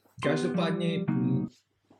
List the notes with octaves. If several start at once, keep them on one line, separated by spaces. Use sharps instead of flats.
B3 G4 C6
F3 G3
C#3 F#3 A#3 D#4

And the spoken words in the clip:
každopádne